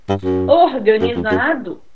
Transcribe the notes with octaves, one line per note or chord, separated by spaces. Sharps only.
G2
F#2
F#2
F2
F#2